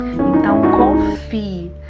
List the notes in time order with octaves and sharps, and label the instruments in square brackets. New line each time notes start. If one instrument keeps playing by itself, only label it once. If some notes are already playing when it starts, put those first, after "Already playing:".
Already playing: [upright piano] B3
D#3 C#4
D#4
G#2 C#4 E4
D#4 F#4
G#3 D#4
D#4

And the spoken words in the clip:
Então confie